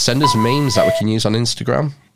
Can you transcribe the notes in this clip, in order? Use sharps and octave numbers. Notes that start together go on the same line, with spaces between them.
B5
E5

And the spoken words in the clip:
Send us memes that we can use on Instagram.